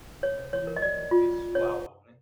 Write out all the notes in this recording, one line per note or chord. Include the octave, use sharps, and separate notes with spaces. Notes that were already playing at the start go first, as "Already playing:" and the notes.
C#5
C#5
A#4
D#5
D5
F4
C#5